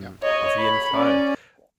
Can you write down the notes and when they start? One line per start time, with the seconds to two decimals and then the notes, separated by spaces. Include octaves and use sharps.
0.22 C#5 D#5
0.58 C#5 B5
0.94 C#4 D5